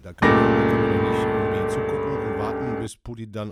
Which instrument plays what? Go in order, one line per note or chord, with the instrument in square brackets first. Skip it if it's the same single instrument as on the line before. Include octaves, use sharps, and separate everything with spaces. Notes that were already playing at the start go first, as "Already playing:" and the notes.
[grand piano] C#2 G2 A#2 A3 D6 A#6